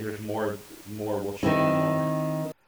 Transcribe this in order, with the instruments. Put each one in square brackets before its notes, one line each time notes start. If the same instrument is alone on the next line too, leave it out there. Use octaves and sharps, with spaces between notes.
[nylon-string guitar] D#3 C4 E4